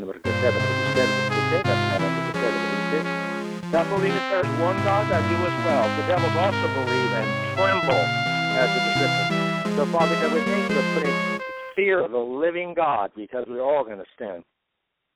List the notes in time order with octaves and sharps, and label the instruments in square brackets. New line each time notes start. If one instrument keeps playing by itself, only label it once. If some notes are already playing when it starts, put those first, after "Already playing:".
[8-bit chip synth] G2 A#2 [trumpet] C5
[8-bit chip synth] G#2 C3
C#3
[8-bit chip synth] G#2 C3 [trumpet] C5
[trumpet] G#4
[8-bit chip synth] G#2 C3 [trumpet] F4
[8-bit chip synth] F3
[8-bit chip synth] C3 E3 [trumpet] E4
[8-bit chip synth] F3 G#3 [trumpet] C#4
[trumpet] C#4
[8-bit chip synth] F3
[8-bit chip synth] E3 G3 [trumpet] C#4
[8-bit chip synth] C#3 F3
[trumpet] C4
[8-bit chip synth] A#2 C#3 [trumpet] E4
[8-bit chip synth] G#2 C3
G2 A#2
C3
A#2
G#2 C3
[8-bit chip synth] G#2 [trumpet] C4
[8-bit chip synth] G#2 C3 [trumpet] E4
[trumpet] A#4
A#4
C#5
E5
[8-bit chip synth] E3
[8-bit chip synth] A#2 C#3 [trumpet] F5
[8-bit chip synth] C3 E3
G#3
E3 G3
C3 E3
[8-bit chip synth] E3 G3 [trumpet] E5
[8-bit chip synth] F3 G#3
[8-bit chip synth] F3 G#3 [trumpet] E5
[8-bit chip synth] G#3
G3 A#3
[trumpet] C#5
[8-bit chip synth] G3 A#3
[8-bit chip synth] F3 G#3 [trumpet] C5
[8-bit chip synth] F3 G#3 [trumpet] C#5
[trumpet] C5